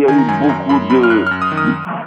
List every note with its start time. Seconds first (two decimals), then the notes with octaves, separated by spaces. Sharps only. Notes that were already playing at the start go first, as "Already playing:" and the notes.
0.08 D#3 G#5
0.18 A#5
0.28 F#2 G#5
0.44 G#5
0.49 F#2 A#5
0.69 F#2 B5
0.90 F#2 B5
1.03 F6
1.10 F#2 F#6
1.27 F6
1.31 F#2
1.42 D#6
1.52 D#3
1.57 D#6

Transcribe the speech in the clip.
y a eu beaucoup de...